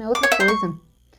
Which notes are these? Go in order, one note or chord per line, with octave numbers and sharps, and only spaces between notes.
D6
C#5
E5
C5
C#6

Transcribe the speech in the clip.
é outra coisa.